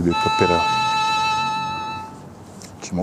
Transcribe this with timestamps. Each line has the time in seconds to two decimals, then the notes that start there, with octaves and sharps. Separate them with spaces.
0.12 A5 E6